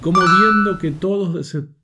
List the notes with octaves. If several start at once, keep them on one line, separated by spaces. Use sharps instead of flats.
D6
F#6
E6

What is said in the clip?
como viendo que todos